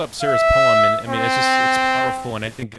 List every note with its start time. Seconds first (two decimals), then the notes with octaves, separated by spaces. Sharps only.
0.22 E5
1.09 C4